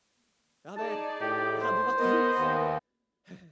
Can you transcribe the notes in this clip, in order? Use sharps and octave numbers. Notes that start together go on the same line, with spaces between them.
D#4 G#4 D5 A5
A2 G4
C5
B3 A#4 B4 D#5
D#2